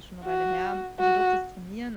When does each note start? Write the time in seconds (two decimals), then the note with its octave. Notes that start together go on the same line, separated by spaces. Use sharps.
0.25 F#4
1.00 F#4